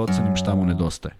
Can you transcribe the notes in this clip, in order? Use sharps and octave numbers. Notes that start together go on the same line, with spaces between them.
F#2